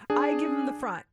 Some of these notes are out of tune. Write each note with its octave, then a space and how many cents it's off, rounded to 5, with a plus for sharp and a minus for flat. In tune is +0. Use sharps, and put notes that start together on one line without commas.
D4 +0 G#4 +0